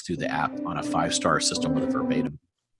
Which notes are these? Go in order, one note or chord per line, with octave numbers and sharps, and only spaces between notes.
C4
D4
D4
C4
B3
C4
C4
B3